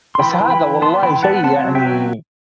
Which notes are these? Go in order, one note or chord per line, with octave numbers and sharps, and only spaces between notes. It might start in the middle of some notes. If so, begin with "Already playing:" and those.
C6
E3 G5 B5
E3
G5 B5
E3
B3 A5 C6
E3 G5 B5
B3 F#5 A5
C4 F#5 A5
F#3
E5 G5
F#3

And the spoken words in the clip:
بس هذا والله شيء يعني